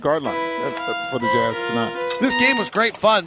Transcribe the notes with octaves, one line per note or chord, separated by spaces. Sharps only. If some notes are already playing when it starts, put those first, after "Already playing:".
E4 B4
F5
C5 B5
F4 A#4
B4
B3 A#5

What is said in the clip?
guard line uh, uh, for the Jazz tonight. This game was great fun.